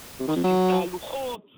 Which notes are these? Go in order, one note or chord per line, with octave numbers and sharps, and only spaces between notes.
C3
D#3
F2
F#3